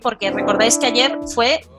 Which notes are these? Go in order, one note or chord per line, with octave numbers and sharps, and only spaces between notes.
E2 B2 G3 C4 D4 E4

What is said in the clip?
porque recordáis que ayer fue